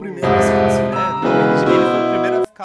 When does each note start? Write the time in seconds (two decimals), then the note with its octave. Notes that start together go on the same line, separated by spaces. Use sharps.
0.22 C2 F2 G#2 C3
0.93 A#5 E6
1.22 E1 C#3 B4
1.66 B2 E4 C5